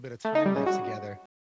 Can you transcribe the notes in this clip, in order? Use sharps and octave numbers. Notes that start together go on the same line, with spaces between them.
A3
D#4
G3
C#3
F#4